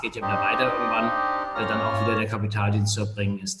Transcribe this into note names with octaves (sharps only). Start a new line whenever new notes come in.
C4 D4 D#4 G4 D#5
A#3 C#4 F4 C#5 A#5 F6